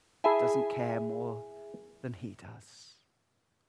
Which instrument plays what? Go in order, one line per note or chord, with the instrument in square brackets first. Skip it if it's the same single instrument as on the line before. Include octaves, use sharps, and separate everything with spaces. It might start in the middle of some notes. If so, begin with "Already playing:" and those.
[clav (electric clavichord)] E4 A5 [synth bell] G#4 E5 G#5